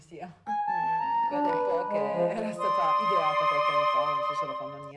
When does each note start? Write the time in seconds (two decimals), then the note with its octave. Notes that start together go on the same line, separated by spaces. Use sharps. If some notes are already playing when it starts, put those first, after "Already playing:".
0.48 G#5
0.67 A5
1.00 A#5
1.30 D4
1.48 B4
1.88 G#3
2.11 F3
2.58 D5 C6 D#6